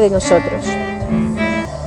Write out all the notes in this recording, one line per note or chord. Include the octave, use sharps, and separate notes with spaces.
C#4 D4
G#3 G4
D2 E3
G#3 E4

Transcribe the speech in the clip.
de nosotros.